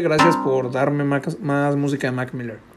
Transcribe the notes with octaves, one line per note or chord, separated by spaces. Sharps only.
G3 C4 D4 G4 A#4 D5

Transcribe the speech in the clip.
Gracias por darme más, más música de Mac Miller.